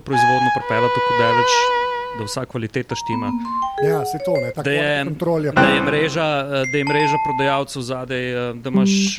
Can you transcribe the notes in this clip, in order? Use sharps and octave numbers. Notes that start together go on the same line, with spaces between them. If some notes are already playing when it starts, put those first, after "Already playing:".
G#5
B4
A#5
B3
A#3
C6
G5
G#4
F#5
C#5
C5
C#2 E3 G3 C4 G5 F#6
C7
A5
A5
G3